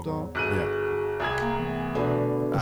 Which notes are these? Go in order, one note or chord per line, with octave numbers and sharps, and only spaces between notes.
E2 G#2 F#3
G1 F#4 G#4 F#6 D#7
C2 G#4 G#6
A#3
E3 A3 B3
E2 B2 D3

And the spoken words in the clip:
oder Ja. du Auch.